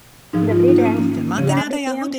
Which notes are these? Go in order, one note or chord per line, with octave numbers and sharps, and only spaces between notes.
G#2 F3 D#4
F4
D#4
A#3
C#4
A#3
C#3 F3 C#4